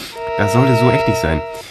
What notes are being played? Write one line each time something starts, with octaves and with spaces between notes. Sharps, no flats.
A#4 E5